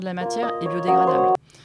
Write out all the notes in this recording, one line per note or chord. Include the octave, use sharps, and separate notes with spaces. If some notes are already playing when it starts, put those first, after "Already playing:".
A#3 F4
D#5
C#5
F#3 A#3 C#4 D#5
C#5
C5
C#5